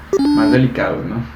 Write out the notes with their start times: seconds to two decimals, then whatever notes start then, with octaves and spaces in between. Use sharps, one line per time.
0.13 G4
0.19 C#4
0.25 D4